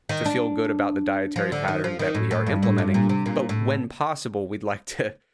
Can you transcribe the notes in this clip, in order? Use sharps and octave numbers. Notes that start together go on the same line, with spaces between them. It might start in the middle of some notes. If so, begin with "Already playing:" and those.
D#3
D4
F3
D3
D#3
F3
D#3
A2
A2
G2
A2
G2
A#2
C3
A#2
A2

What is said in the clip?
to feel good about the dietary pattern that we are implementing. But when possible, we'd like to,